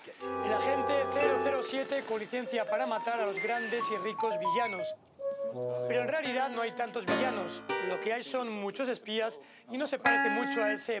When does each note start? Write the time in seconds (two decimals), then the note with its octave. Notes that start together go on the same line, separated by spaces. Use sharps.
0.21 F#2 C4 G4 B4 G#5 D6
1.20 F#4 A4 E7
2.46 C5
2.68 D#5
2.96 A#5
3.18 G4
3.37 C7
3.56 A6
3.80 C#6
4.19 A5
4.31 D#5
4.45 B5
4.65 C#7
4.79 D#5
5.21 C#5
5.53 B2
6.25 B3
7.07 A1 F4 C#5 D#5
7.69 G4 A#4 B4
10.06 C#4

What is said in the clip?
El agente 007 con licencia para matar a los grandes y ricos villanos. Pero en realidad no hay tantos villanos. Lo que hay son muchos espías y no se parece mucho a ese